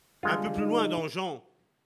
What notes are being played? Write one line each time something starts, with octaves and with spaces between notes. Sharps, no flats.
D3 G3 G#3 F4
D#4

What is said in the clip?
un peu plus loin dans Jean,